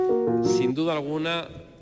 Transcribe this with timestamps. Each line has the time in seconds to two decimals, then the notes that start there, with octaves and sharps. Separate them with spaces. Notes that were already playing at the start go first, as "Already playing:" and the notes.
Already playing: F#4
0.09 A#3
0.27 A#2
0.45 F#3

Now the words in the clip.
sin duda alguna,